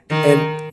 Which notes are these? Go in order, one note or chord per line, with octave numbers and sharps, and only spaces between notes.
D#3